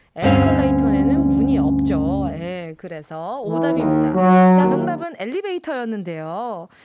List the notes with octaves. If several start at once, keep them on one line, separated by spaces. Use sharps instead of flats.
D2 G2 C4 C#4 F5
E3
D#2
F#3
D#2